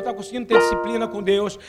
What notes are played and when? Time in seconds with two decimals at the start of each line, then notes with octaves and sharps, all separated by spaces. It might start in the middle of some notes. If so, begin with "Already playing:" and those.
Already playing: G4 D5
0.52 F4 A#4 D#5 A#5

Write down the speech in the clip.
está conseguindo ter disciplina com Deus,